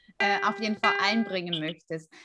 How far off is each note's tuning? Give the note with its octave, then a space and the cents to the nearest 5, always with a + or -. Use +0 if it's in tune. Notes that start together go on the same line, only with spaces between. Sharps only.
G4 +20
G4 +35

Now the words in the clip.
äh, auf jeden Fall einbringen möchtest.